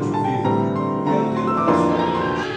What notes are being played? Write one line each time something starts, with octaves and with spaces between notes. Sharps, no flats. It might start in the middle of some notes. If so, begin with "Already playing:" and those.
Already playing: D3 G3 A#3 D4 C6
A5
G5
A5
A2 E3 G3 C4 A#5
C6
D3 A3 C4 A#5
C6
E6
D6
F2 E3 A#3 D4 C6
A#5
C6